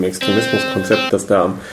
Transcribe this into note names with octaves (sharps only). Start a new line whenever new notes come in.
C4
C4